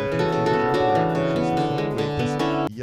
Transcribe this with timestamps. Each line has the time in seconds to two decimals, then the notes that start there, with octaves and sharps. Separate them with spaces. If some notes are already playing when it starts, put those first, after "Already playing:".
Already playing: C#3 G#4 B4
0.12 E3
0.19 F#4 A4
0.32 C#3
0.46 F#4 A4
0.53 B3
0.74 C#3 D4 F#4
0.95 E3
1.15 C#3
1.36 B3
1.57 D3
1.78 G#3
1.98 D3
2.19 B3
2.39 D3 C#4 E4